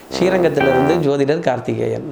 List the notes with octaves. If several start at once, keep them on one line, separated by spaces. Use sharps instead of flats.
C2
E2 G4 G5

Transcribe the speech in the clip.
ஸ்ரீரங்கத்திலிருந்து ஜோதிடர் கார்த்திகேயன்.